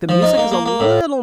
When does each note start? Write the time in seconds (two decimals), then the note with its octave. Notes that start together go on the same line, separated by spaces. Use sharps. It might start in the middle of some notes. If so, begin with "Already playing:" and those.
0.09 F3
0.22 D#4
0.37 A#3
0.52 A#3
0.66 A#3
0.80 A2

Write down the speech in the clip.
the music is a little